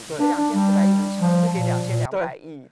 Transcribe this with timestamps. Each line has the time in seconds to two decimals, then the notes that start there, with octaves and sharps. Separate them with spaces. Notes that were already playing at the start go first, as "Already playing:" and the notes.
0.19 D4
0.37 D4
0.53 G3
1.22 F3
1.55 A#2
1.89 A#2